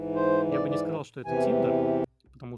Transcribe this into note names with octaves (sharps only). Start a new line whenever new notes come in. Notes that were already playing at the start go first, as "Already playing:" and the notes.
Already playing: G#2 E3
C5
D5
D5
E2 C3 E3 G#5